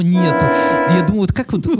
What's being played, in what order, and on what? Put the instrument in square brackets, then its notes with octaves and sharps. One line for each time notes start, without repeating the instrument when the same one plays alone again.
[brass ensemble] B3 C#4 D4 E4 F4 A#4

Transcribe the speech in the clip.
нету. И я думаю, вот как вот,